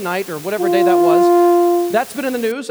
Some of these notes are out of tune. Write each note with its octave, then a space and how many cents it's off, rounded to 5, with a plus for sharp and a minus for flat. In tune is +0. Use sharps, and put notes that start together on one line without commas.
F4 -5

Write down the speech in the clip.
night or whatever day that was, that's been in the news,